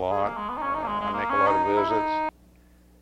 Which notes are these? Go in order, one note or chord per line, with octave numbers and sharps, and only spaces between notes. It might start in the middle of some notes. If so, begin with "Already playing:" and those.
G#4
A#3
G#3
B3
D#4
C#4
D#4
A#3
G#3
G#3
A#3
C#4
D#4
D#4
E4
D#4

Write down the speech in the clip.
lot. Uh, I make a lot of visits.